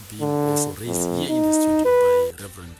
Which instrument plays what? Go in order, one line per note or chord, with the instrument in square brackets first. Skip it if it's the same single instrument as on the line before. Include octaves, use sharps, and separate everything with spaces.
[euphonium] D3
F2
D#4
B4